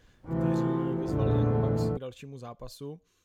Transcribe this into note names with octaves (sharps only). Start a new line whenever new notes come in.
D2 C3 E3 F3
A#1 E2 G#2 D3 E3 A3